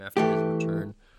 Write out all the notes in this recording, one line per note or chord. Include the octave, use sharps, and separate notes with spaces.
E3 A3 G4